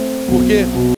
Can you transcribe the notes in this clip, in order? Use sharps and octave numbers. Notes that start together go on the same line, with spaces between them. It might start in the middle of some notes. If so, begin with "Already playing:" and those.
Already playing: A3 C4
B1
B2